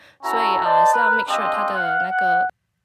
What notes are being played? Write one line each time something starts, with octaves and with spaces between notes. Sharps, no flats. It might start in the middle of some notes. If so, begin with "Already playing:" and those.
C#4 E4 F#4 A4 A#5
C5 D5 D#5 A5
A#4 B4
G3 G#3 C4 D4 F4 D#5
F5 F#5
F#5